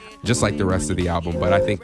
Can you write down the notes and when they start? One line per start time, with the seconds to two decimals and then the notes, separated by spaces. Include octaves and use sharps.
0.23 D2
1.34 G#1 C5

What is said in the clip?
just like the rest of the album. But I think